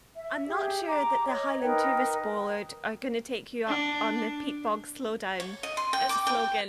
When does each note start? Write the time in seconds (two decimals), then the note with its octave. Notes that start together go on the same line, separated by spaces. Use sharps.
0.16 E5
0.48 G4 G#4
0.88 A#5 D6
1.26 C#5 D#5
1.63 D#4 A#4 B4 G5
3.67 D4
5.40 C#5
5.63 D#5
5.77 C6
5.93 G5
6.09 D6
6.27 G5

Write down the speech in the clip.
I'm not sure that the Highland Tourist Board are going to take you up on the peat bog slow down. It's Slogan.